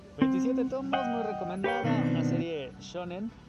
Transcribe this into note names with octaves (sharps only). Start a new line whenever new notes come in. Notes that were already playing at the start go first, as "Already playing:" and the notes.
C4
D#5 F#5 G5
G4 B4 C#5 G5
B2 D#3 B3 C4 D4